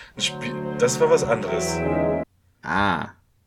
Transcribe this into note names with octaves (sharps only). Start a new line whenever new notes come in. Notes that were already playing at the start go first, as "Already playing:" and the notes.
D2 F#3 C5
E2 F#3 C5 E5 G5
A#2 D3 G#3 C#4 D#4 G#4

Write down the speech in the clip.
ein Spiel, das war was anderes. Ah.